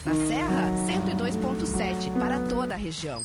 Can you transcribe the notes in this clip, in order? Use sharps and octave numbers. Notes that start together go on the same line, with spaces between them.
D#3
F#3
G2
A3
F#3
B3